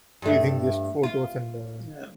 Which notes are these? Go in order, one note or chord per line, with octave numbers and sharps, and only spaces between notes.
G2 A3
F4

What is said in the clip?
using just photos and uh, Yeah.